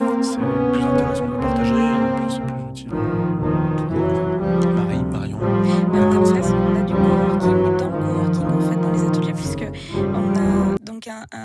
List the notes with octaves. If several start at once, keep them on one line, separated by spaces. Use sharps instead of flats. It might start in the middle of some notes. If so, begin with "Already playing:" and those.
Already playing: A#3 C4
D2 C3 B3 C#4
F1 D#2 C#3
C#2 C#3 A#3 C4
C#2 C#3
C2 C3
A1 G#2 D#3 F3
F#1 E2 B2 D#3 F3
F#1 F2 C3 E3 F#3
C#2 C#3 F3 G3
D2 C3
A1 A2 F3 G3
G1 G2 F#3 G#3
B1 B2 F3 G3
F1 D#2 C#3 F3 G3
G#1 G2 E3 F#3
G#1 G2 D#3 F3
D2 C3 D#3 F3
A#1 A#2
F#1 F2 C#3
G#1 F#2 C#3 F3 G3
F1 E2 C3